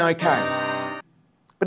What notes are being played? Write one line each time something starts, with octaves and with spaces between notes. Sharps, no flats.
G2 C3 D#4 D5 A#5